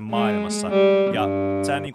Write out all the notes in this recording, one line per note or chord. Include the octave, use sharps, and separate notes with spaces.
G#3
G3
G2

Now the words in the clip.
maailmassa, ja sä niin